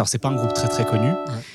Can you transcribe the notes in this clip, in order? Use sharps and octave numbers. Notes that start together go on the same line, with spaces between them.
D4 F#4 D5 E5